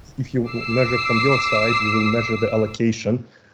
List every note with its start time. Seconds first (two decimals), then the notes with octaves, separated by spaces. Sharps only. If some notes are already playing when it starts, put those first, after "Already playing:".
0.49 D6 E6 C7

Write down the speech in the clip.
if you measure from your side, you will measure the allocation